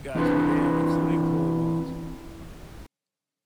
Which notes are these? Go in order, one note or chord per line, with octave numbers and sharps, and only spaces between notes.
E3 C4 D4 E4 B4 C5